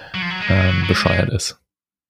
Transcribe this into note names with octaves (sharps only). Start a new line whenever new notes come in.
F#3
F3
F#3
G#3
A#3
G#3
F#3
F#3
G#3
G#3